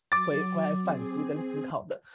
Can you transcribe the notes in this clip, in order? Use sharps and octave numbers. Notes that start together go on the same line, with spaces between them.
F#3 D6 A6
C4 G#4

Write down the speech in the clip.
回回来反思跟思考的。